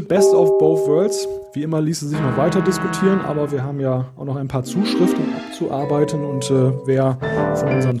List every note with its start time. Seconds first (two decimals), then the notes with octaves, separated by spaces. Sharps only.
0.16 G4 D#5 G#5
2.14 C#2 D#3 E3 F#3 G#3
4.62 A#3 C4 D#4 G4
5.11 E5 F5 G#5 A5
5.79 F#3 A4 B4 C#5 B5
7.21 D#1 A3 A6
7.37 G2 D3
7.67 C3 D7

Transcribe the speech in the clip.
Best of Both Worlds. Wie immer ließe sich noch weiter diskutieren, aber wir haben ja auch noch ein paar Zuschriften abzuarbeiten und äh, wer von unseren